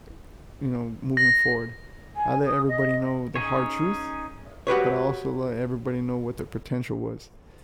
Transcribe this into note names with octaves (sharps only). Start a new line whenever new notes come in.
A#6
G#5
D#6
D#5
C#4 D#4 G#4 C#5
F#4 G4 B4 C#5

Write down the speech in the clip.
you know, moving forward. I let everybody know the hard truth, but I also let everybody know what their potential was.